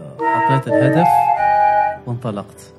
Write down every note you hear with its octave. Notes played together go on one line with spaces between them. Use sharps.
E4 A#4 A#5
D#4 A4 D5 D#5
F5 F#5 G#5 A5
D#5 G5 G#5 F#6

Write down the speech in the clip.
حطيت الهدف وانطلقت.